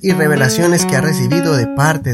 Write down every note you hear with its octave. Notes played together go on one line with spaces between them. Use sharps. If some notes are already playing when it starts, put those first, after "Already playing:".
F#3
A3
F3
F#3
C#4